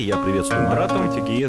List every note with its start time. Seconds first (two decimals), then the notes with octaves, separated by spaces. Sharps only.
0.12 C#4
0.51 A#2
0.89 C#4